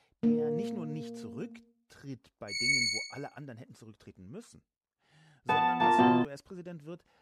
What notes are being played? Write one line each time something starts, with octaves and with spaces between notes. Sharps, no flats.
A#3
C#7
B3 A5
A#3 F4 A#4 A5
B2 B3 F4 F#5